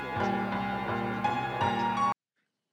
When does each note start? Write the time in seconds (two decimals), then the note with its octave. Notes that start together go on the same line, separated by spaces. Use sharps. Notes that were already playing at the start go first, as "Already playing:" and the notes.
Already playing: C2 G#5
0.16 A#2 G3
0.52 C2
0.88 A#2 G3
1.24 C2 G#5
1.61 A#2 G3 A#5
1.97 C#6